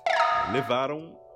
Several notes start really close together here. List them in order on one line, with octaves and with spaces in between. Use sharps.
E5 F5 G#6 A#5 D#6